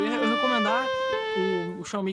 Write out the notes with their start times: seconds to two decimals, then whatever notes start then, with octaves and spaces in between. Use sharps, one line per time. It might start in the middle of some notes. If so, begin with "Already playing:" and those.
Already playing: D4
0.23 D5
0.69 C5
1.13 A4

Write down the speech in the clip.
ia eu recomendar o, o, Xiaomi